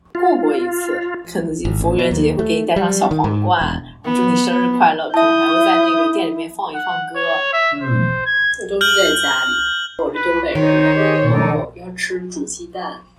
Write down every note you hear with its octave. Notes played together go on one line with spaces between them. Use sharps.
F4
G#1
A1
B2
D#2
A3
G3
D#3
G#2
E1
B3
B3
E4 E5 A5 D#6 G6
F#5
C#5
E5
C5
G#6
F6 G6 F#7
B4
D#3 D#4 C5 C#5
G4 G#4 D#5
D4 D#4 A4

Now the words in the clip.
过过一次，肯德基服务员姐姐会给你戴上小皇冠，然后祝你生日快乐，可能还会在那个店里面放一放歌。嗯，我都是在家里。我是东北人嘛，然后要吃煮鸡蛋、